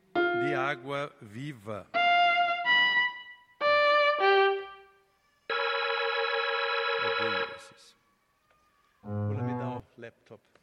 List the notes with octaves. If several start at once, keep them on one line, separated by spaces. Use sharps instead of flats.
F4
F5
B5
D5
G4
A#4 C#5 G#5 B5 E6
G#2
B2